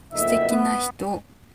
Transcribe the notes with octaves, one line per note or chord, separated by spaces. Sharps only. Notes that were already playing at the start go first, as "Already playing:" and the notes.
F#1 F2 B3 D#4 E5
B3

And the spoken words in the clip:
素敵な人